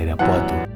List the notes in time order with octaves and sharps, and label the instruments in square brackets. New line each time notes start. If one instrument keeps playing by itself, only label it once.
[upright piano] F#2 E3 B3 F#5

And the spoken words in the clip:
Irapuato